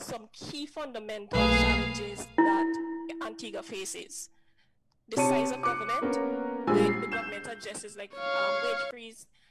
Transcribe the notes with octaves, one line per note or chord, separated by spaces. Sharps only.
B1 A3 A#3 G#4 B4 F5
E4
C3 C#5 A5 C#7 D#7
D6 F#6 C#7
A#3 B3 C#4 A#4
A#1 G3 G#3 G#5 E6
C7
G6 E7
C#5 F5